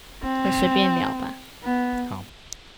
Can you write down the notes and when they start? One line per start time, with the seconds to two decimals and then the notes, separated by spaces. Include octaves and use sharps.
0.23 C4
1.64 B3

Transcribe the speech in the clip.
就随便聊吧。好，